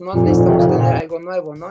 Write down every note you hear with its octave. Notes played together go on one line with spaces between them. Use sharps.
F2 A#2
G#2
A#2
C3 D#3
A#2 C#3
G#2 C3
A#2